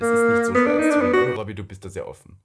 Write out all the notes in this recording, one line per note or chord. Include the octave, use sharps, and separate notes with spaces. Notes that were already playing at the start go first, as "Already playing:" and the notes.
Already playing: A#3
B3
D4
D#4
D4
B3
F#4